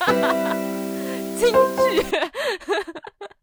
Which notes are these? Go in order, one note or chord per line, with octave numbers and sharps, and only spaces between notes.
G3 C4 E4 B4
C5
C5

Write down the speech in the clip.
京剧，